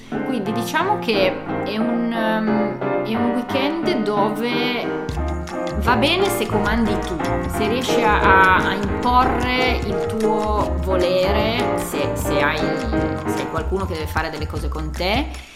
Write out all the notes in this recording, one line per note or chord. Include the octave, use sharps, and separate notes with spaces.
D3 G#3 C4
A#2 F3 C4
A#2 F3 C4
G2 D#3 G#3 C4
G2 D#3 G#3 C4
F3 C4 D#4
F3 C4 D#4
C3 G3 D4 F4 G#4
C3 G3 D4 F4 G#4
G#2 G3 D4
G#2 G3 D4
D3 G#3 D#4
D3 G#3 D#4
F2 D#3 G3
F2 D#3 G3
F3 C4 D#4
F3 C4 D#4
A#2 G3 D4 F4 G#4
A#2 G3 D4 F4 G#4
G#2 D#3 G#3 D#4
G#2 D#3 G#3 D#4
G2 F3 C4
G2 F3 C4
D3 F3 A#3 D#4 G#4
D3 F3 A#3 D#4 G#4
F2 D#3 G#3
F2 D#3 G#3
G2 D#3 A#3 F4 G#4
G2 D#3 A#3 F4 G#4
D#3 A#3 D#4 G#4
D#3 A#3 D#4 G#4
C3 F3 C4 D#4
C3 F3 C4 D#4
G2 F3 G#3 D4 G#4
G2 F3 G#3 D4 G#4
F2 D#3 G3 D4
F2 D#3 G3 D4
D#3 G#3 C4 D#4
D#3 G#3 C4 D#4
G#2 D#3 G#3